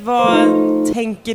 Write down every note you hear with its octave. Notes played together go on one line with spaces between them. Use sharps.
A3 D#4 F4 C5